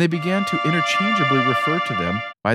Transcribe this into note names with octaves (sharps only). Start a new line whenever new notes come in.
D5 F5